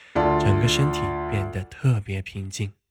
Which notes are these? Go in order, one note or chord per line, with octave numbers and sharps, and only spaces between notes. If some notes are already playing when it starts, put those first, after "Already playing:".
D2 F4 D5 A5